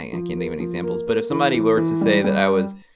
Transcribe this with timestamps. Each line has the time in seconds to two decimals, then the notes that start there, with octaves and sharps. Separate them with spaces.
0.13 F3
0.37 A#3
0.60 F3
0.83 A#3
1.07 A#3
1.30 E3
1.54 E3
1.77 E3
2.01 G3
2.24 G3